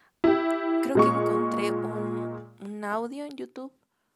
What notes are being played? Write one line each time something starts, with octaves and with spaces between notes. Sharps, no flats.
E4 G4
A#2 G#3 C#6